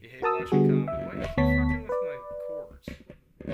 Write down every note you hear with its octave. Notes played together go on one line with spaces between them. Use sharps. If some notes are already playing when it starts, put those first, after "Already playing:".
F#4 A#4 A5 D#6 E6
D3 G3 B3 F#4 G#4
E5
D2 B3 C#5 A5 B6
B4 D5